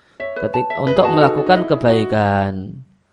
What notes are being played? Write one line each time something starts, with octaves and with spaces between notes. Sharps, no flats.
C#5 E5
B4
A5
E5
B4 D#5
G#4
F#4 A5
D#4
A4
A4
D#4
E4 D#5
G#4
F#4 D#5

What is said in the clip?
ketika, untuk melakukan kebaikan.